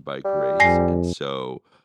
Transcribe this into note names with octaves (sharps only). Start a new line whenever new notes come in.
G3
F2 G#5 A#6 C7